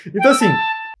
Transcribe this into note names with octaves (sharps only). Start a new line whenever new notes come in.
G5
E6
A5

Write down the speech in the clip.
Então, assim,